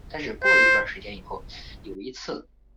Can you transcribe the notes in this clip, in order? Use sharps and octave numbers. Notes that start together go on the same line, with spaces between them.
C5